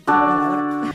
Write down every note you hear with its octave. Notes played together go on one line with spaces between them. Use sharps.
D3 F#4 D5 A5